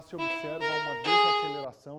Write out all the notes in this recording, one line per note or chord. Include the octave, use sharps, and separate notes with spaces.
E4
A#4
G#4